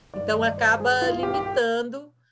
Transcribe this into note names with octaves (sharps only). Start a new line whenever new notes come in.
G2 D#3 D5
D#5
D5
C5
G#4
F4
F4
G4
G4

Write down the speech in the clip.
Então acaba limitando,